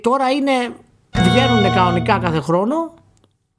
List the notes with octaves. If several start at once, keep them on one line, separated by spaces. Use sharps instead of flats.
E2 A#2 A#3 F#5 C#6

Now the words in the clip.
Τώρα είναι, βγαίνουν κανονικά κάθε χρόνο